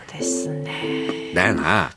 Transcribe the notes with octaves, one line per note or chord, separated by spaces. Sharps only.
C4 F4 A4 C#5
C4 E4 A4
A3 C4 F4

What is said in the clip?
ですね。だよな。